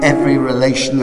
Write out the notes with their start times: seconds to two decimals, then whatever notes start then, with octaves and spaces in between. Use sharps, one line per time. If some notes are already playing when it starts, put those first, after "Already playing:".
Already playing: C#4 G#4
0.10 E4
0.21 F4
0.32 E4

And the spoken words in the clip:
every relation